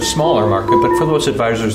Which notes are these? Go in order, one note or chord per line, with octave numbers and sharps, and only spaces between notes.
E4
F4
F#4
F4
E4